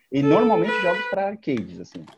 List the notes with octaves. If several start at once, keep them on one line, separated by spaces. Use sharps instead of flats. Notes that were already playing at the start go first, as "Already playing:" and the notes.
A4
B4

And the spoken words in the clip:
e normalmente jogos para arcades, assim.